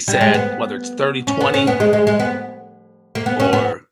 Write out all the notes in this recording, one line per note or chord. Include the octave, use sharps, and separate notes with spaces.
G3
G#3
B3
C#4
B3
C#4
B3
G#3
G#3
G#3
B3
A#3
B3
C#4
B3